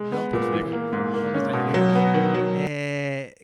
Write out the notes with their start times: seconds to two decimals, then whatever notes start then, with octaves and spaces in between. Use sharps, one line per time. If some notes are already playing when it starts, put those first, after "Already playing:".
Already playing: G#3
0.12 B3
0.33 A#2
0.53 E3
0.73 A#3
0.93 G#2
1.14 A#3
1.34 C#4
1.53 B2
1.74 F#3
1.95 B3
2.14 D#3
2.34 F#3